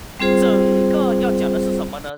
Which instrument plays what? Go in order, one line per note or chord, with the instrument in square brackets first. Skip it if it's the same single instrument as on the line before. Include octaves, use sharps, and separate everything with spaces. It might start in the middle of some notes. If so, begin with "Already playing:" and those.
[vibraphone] G3 C4 F4 G#4 C5